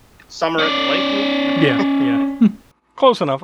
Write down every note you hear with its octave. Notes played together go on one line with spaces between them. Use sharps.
C#4 D5